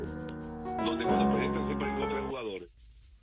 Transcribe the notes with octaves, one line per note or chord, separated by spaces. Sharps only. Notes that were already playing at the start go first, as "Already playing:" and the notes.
Already playing: D#2 D#3 F#3 B3
F#4
E4
E4
C#2 C#3 F#3 F#4
G#4
A4